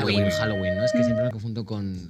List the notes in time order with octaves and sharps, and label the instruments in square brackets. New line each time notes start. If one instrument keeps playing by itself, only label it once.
[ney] D#5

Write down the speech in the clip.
Halloween, Halloween, ¿no? Es que siempre me confundo con.